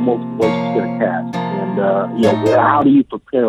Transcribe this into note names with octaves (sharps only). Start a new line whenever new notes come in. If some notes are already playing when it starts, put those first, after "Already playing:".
Already playing: C3 F3 A#3
C3 F3 A#3 C#5 F5
C3 F3 A#3
A2 A3 D#4 C#5 F5
C5 D#5